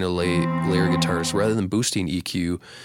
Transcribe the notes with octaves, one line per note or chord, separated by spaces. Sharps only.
E2 C4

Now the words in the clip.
to lay layer guitars, rather than boosting EQ,